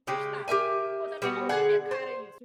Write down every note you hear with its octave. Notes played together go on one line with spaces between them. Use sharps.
C#3 G#3 G4
G4 A#4 E5 G#5
G3 B3 F#4
D3 G#4 F#5
C5